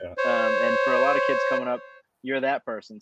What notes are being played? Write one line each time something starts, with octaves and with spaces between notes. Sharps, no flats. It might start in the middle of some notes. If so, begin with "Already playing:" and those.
C5 C#5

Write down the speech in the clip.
Yeah. Um, and for a lot of kids coming up, you're that person.